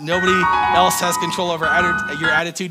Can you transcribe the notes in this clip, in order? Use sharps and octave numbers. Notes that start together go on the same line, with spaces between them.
F#6 A#6
D#6 F#6
A#5 C#6
G#5 B5
F#5 A#5
A#5 C#6
B5 D#6
D#6 F#6
D#6 F#6
F6 G#6